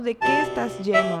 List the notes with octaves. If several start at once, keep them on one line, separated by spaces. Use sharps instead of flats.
C2 B2 G3 C4 A5
E3 A3 E4 G4 E5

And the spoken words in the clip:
¿De qué estás lleno?